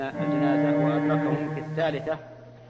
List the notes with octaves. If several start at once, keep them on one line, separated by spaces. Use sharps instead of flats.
D#3 D4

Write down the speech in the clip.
الجنازة وأدركهم في الثالثة